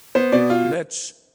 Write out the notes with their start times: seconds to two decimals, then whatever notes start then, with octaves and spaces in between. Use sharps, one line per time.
0.15 B3 C5
0.32 B2 D5
0.50 F4